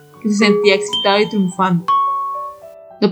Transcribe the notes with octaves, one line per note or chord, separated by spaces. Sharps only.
G#4
G7
C#6